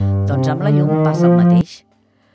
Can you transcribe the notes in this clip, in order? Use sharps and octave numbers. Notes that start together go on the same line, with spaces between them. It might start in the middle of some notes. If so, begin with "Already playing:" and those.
Already playing: G2
C3
D3
D#3
F3